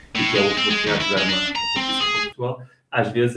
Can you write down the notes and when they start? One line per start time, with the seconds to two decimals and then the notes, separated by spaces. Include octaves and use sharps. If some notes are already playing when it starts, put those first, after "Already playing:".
0.16 A2
0.35 G#3
0.57 C4
0.70 G#3
0.87 D#2
1.00 E4
1.17 G#3
1.29 D4
1.56 A#5
1.76 C4
2.00 G#4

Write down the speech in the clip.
e que é a última oportunidade de jogar uma, uma competição com Portugal, às vezes